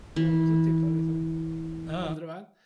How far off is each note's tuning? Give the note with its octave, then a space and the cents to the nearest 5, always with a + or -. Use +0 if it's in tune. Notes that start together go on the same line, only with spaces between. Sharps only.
E3 -25